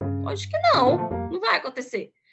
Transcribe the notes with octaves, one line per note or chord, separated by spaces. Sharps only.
G2 C#3
C#3
A#2 D3
F3 A3
F2 G3 A#3